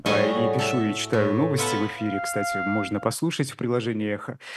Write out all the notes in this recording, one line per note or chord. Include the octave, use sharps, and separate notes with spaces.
A2 G3 F#4 G#4 C#5 G#5
A4 E5
A2
B3 E4 F4 B4 F#5 A5
F5